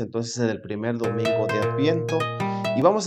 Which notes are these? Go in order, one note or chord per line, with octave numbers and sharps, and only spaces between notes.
A#2
E5
C5
A#2
G#5
D#5
G3
E5